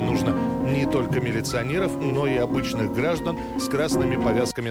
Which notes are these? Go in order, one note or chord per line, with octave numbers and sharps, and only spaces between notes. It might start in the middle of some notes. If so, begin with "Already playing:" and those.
Already playing: F1 F2 D#3 D#4 F#4 G#4
C4
C4
A#3
C4
C4 D#4
D#2 C#3 F#3
C#4 F4
F4 G#4
D#4 F#4
C2 A#2 F3 C4
A#3 C#4
C4
A#3
C4
G#1 F#2 F3 C4
A#3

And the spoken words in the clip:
нужно не только милиционеров, но и обычных граждан с красными повязками